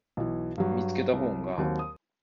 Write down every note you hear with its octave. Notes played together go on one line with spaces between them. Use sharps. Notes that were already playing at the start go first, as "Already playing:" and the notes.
B1 E3
G2 F#3
C2
D#2 F#3 C4
D#6